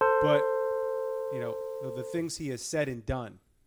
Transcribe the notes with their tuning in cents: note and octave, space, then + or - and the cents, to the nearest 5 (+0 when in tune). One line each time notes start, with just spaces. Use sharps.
A4 +20 C5 +0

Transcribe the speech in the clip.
But you know the, the things he has said and done